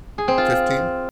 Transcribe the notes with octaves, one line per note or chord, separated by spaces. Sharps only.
G#4
C4
F4